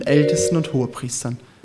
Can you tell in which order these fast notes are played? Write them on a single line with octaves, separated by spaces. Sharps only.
A#4 C5 D5 F#4